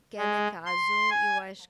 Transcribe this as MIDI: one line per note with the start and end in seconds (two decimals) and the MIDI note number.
0.18 0.48 56
0.66 1.10 84
1.10 1.38 80